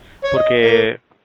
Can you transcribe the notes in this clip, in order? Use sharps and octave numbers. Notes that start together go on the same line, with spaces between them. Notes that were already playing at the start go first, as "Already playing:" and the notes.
C#5
D#5
A#3